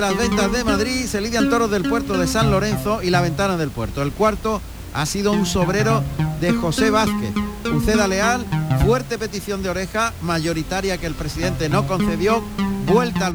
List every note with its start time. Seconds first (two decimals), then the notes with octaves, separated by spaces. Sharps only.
0.10 G3
0.23 G3
0.32 G#3
0.39 A#3
0.68 C#4
1.40 C#4
1.84 C#4
2.14 C4
2.42 C#3
2.72 C3
3.14 C#3
5.33 F3
5.61 D#3
5.79 C3
5.90 C#3
6.19 D#3
6.49 A#3
6.78 C4
7.07 G#3
7.36 G#3
7.65 A#3
7.94 A#3
8.23 G3
8.52 D#3
8.70 C3
8.80 C#3
11.43 C3
11.71 C#3
12.00 G#3
12.29 G#3
12.58 G3
12.88 F3
13.16 F3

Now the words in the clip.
las Ventas de Madrid. Se lidian toros del puerto de San Lorenzo y la ventana del puerto. El cuarto ha sido un sobrero de José Vázquez. Uceda Leal, fuerte petición de oreja, mayoritaria que el presidente no concedió, vuelta al